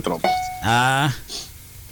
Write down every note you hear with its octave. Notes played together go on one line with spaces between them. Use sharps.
F#5